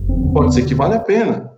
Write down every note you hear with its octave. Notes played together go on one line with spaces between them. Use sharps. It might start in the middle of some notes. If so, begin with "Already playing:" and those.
Already playing: F#1
E2 C4
D3
B3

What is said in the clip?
Pode ser que vale a pena.